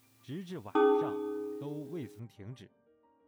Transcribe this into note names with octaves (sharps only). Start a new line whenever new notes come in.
C#4 D#4 G#4 A5 D#6